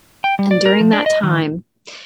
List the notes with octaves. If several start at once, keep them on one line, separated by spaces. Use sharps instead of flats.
G5
G3
D5
A#4
F3
D4
D#5
D#3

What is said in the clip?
And during that time,